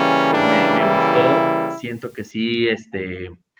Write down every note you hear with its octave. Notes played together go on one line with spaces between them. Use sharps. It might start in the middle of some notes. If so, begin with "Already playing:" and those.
Already playing: C#3 E3 G3 A#3 C#4
D4
E4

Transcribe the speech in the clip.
pues me, me, gustó, siento que sí, este,